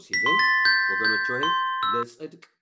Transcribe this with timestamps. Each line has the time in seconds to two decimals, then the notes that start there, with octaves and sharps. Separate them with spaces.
0.13 B6
0.26 C6
0.39 A6
0.65 G6
1.05 G6
1.43 C6
1.83 E6